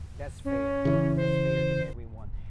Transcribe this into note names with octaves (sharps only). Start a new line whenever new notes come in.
C#4
C#3 E3
C5